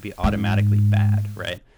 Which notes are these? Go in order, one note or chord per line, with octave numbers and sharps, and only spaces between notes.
G#2